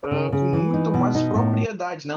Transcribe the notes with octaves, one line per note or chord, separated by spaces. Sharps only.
C#3
C#3
E3
D#4
B2
D#4
A2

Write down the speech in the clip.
Uh, com muito mais propriedade, né?